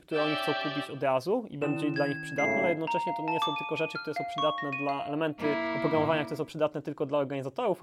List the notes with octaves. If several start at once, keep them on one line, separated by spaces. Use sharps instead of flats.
C#4 G4 D5 E5 E6 G6
D#3 C#4 E4 E7
G#6
G#1 A2 C#3 C7
A#5
F5
A5
D6
D#7
D#7
F6
F5
C#6
A#6
D#7
F5
A#3 E4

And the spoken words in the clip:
które oni chcą kupić od razu i będzie dla nich przydatne, ale jednocześnie to nie są tylko rzeczy, które są przydatne dla elementy oprogramowania, które są przydatne tylko dla organizatorów,